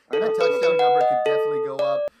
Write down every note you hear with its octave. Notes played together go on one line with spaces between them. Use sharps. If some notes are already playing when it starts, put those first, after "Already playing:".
A4
B4
B4
F#5
D#5
A4
D5